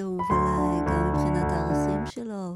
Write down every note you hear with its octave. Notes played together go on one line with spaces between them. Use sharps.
B5
D2 C6
D3
D2
D3
D2
D3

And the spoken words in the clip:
אהוב עליי, גם מבחינת הערכים שלו